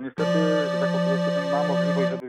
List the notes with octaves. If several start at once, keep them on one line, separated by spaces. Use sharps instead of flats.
F3 D5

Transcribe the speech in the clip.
niestety Zakład Ubezpieczeń ma możliwość, żeby